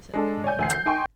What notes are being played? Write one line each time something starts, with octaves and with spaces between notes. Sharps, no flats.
G#3 D4 A4
C#5 D5 G#5 G6
D2 G#5 C7
G6 C7
D#4 G5 G#5 C6 C#6